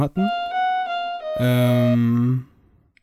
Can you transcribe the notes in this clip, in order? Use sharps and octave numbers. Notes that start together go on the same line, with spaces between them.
F5
F#5
F5
D#5